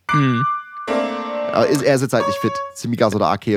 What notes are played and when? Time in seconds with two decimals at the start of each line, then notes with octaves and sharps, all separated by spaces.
0.09 D6 F#6 C7 D7
0.87 A3 A#3 C4 D4
2.20 C#5